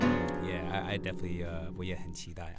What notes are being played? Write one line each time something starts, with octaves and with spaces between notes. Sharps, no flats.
C#3 F3 F#3 B3 D4